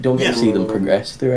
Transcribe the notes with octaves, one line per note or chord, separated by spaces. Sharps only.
C3
B2
A#2
A2
A2
A2
G2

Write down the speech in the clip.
don't get Yeah. to see them progress through